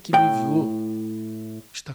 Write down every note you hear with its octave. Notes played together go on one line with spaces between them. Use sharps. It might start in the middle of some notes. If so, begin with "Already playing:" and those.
A2 G5